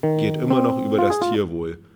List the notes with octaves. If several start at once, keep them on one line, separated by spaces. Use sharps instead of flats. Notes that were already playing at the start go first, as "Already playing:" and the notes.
D#3
C4
F4
G#4
F4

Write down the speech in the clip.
geht immer noch über das Tierwohl.